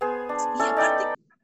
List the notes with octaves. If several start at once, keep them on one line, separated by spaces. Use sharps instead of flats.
B3 G#4 C5
D4
C#4 E4 A4 D5
D#4 D5 G5 B5